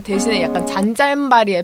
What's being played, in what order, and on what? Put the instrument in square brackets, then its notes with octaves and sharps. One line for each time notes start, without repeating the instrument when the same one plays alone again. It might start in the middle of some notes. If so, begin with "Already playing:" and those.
[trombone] G#3 [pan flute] B3 [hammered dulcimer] C#4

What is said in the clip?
대신에 약간 잔잔바리의